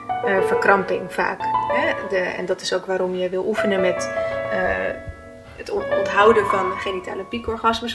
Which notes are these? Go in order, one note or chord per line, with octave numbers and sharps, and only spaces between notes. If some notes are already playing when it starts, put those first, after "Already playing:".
Already playing: D6
F#5
B4
A4
B4
C#5
A5
B5
D5
C#5
E5
D5
C#5
E5
C#5
C#5
C#5
D5
B5
C#6
B5
C#6